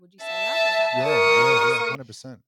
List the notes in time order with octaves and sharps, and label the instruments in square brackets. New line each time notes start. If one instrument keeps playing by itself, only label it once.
[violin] E5 A5
[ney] A#4 [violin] C#6 D#6